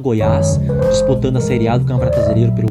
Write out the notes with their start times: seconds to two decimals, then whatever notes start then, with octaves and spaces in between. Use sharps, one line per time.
0.20 F#2 D#3 G#3 C#5
0.50 D#2 C#3 F3 G#3
0.69 B4
0.79 G1 G2 E3 G#3 C5
1.09 C2 B2 G#3
1.38 G2 E3 G#3 A#4
1.68 C#2 C3 F3
1.98 D#2 C#3 E3 C5
2.08 D5
2.17 D#5
2.26 A#1 A#2 F#3 E5